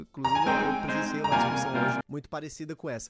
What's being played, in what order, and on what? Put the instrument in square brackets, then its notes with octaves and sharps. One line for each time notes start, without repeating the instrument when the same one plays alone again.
[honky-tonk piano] A#5
G#5
[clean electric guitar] G#3 C4 D#4 G#4 C5 [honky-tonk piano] G5
[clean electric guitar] G#3 C4 D#4 G#4 C5
[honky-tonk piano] A#5
[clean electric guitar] C3 G3 A#3 F4 A#4 [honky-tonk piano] G#5
[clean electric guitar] C3 G3 A#3 F4 A#4